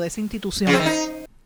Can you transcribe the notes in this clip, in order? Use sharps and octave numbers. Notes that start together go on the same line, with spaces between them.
C#3
C4
D#3
D#4